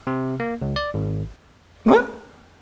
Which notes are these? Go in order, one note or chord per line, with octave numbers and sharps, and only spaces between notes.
C3
A#3
C#2
D5
G#1